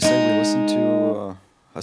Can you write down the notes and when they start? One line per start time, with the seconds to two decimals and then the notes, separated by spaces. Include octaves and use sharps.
0.02 G#3 D#4